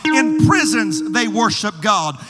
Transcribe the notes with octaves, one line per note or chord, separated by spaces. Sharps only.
D#4